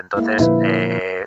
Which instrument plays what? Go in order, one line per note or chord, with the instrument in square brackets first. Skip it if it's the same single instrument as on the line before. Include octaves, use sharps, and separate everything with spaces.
[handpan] G#3 A#3 E4
[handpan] A#2 D3 F3 [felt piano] E4 B4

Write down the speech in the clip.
Entonces,